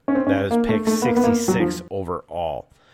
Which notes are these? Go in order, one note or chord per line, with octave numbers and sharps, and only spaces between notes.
C#4
C4
C#4
A#3
A3
A3
B3
A#3
B3
A#3
F#3
F3